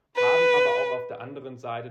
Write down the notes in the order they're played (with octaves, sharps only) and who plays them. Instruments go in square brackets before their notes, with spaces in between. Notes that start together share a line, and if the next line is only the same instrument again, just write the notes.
[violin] B4